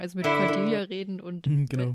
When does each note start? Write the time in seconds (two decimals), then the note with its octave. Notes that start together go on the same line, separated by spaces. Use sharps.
0.24 D3 E4
0.48 D3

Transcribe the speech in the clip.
Also mit Cordelia reden und, Mhm, genau.